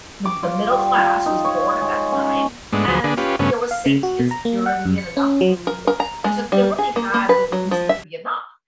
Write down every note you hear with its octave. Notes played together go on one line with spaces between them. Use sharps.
D6
F4
G3
F4
D#4
C#5
G#3
C#4
G#2 G#3 A3 B3 D4
D2 F3 F#3 G#4 C5
D3 D4 G#4 B4
C#4 F4 G4 B4
G2 C#3 A3 B3 C#4
F5
C#3
F#4
B2
A#5
A#3
F#5
F#2
C#7
C#4
F#3
A#4
A#4
A#5
G#3
G3
G#4
A#3
A#3
B4
F#3
F3
E5